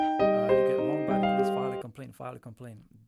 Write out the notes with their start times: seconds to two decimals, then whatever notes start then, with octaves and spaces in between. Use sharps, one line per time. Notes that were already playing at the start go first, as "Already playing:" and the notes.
Already playing: D#4 G5
0.19 G3 D#5
0.49 G4 C5
0.78 D#4
1.08 G3 G5
1.23 F5
1.38 G4